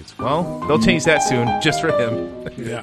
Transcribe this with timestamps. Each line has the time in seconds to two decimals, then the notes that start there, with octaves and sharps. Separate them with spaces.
0.19 C3 D6
0.41 D#3 B3
0.62 F2 C6
0.83 D#3 G3 B3
1.05 D3 G#5
1.15 G5
1.25 G#3 B3 G#5
1.42 G#5
1.47 G#2 G5
1.67 D#3 G3 F5
1.89 G2 D5
2.10 F3 G#3 C4
2.31 B2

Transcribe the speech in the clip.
Well, they'll change that soon, just for him. Yeah.